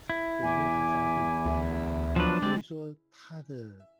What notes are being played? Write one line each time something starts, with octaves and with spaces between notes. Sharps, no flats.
E4
E2 G#5 D6
D2
F3 F#3 D4 B4
D3 G#3 C4 D5